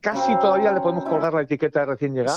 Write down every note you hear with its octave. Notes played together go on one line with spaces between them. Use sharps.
C#3 F#3 C4
G#3 C#4 E4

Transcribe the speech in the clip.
casi todavía le podemos colgar la etiqueta de recién llegado.